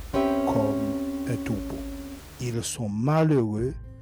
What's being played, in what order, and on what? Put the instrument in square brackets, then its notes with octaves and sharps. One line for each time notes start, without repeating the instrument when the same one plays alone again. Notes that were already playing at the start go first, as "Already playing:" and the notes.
[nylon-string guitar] C4 C#4 G4 B4 E5